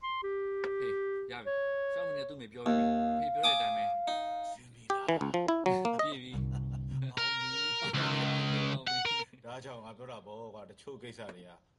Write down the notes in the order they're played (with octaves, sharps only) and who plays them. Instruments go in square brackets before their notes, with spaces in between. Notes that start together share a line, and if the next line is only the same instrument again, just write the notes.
[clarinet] C6
G4
C#5
[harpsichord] D#2 [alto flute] F5
[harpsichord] G#5 D6 D#6
D#4
[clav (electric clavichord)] G4
E3
C#2
F3
E4
F#3
A#3
D#5
[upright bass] G1 C2
C3
[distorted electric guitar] A#4
C#2
F#5
A#4